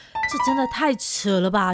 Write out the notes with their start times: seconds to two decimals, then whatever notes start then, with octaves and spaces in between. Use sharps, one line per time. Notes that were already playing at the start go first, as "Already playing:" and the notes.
0.15 A5
0.23 B6
0.31 D6
0.40 B5
0.48 A#5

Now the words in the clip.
这真的太扯了吧！